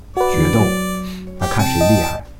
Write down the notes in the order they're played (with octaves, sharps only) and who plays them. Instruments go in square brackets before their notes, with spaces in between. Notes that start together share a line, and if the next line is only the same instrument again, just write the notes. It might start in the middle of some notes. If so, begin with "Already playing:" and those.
[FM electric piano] F#4 B4 [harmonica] D5
[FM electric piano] F#3
[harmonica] G4
[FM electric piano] C3 [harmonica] G5 A5
[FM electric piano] D#5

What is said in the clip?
决斗，来看谁厉害。